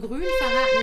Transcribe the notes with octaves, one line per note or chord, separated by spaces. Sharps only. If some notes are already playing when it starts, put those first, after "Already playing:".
C5